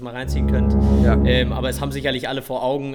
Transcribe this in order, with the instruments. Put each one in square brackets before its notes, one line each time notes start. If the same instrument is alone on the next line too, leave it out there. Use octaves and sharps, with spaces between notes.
[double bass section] G1 C#2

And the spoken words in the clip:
mal reinziehen könnt. Ja. Ähm, aber es haben sicherlich alle vor Augen.